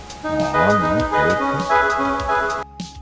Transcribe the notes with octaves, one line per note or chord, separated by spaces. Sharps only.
D#4
G#4 B4 D#5
D#4
G#4 B4 D#5
C#4
G#4 B4 E5 G#5
C#4
G#4 B4 E5 G#5